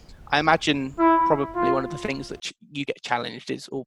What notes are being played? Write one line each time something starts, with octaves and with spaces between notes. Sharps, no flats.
E4
F4